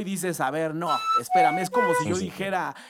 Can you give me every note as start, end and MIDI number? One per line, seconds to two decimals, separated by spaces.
0.87 1.16 88
1.30 1.63 78
1.72 2.01 71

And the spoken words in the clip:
Y dices, a ver, no, espérame, es como si yo dijera,